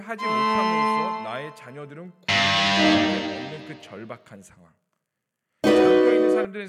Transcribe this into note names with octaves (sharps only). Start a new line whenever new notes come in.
A3 C6
G2
G3 A#3 D#4
D#4 F#4 B4 D5